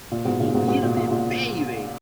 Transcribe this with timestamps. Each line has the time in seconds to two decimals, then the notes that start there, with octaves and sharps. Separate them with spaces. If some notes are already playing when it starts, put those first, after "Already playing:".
0.12 A#2
0.25 G#2 B2
0.39 A#2 C#3
0.53 G#2 B2
0.68 G#2 B2
0.83 A#2
0.97 A#2
1.11 A#2 C#3